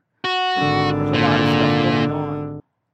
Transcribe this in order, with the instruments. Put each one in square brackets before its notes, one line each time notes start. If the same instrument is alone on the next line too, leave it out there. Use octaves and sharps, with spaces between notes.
[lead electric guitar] F#4
[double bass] G#1 D3
[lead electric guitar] A#2